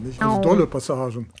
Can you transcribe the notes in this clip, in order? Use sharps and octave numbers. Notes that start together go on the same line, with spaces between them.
A3
G3
F3